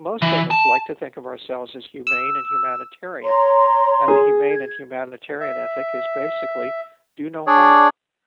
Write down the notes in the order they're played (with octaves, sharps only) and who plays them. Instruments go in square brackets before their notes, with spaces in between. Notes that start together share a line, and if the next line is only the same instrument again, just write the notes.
[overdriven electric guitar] E3
A5
[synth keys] E6
[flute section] C#5 A#5 C6
[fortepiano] G#4
[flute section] G#6
[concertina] E5
D4 G#4 C#5 D5